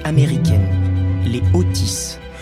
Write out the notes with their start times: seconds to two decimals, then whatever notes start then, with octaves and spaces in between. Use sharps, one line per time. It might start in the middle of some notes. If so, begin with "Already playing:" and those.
0.15 C3
0.26 E3
0.47 F#2
1.41 F#2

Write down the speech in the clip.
américaine, les Otis,